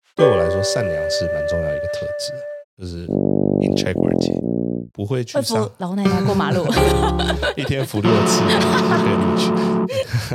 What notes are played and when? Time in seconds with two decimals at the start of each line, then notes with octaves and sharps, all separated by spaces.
0.18 G4 B4 C#5 D5
3.09 G1
3.94 F1
4.42 A#1
6.05 G3
6.76 C#2 F3 D4 G4 G#4
8.05 F3 F#3 A3